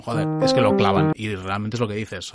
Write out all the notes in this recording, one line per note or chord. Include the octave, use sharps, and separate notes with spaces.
D#3
C4
G3
D#3